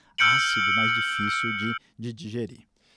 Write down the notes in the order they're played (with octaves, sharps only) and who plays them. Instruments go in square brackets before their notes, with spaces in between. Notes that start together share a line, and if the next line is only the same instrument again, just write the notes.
[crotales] E6 F6 G6 C#7 D7 F#7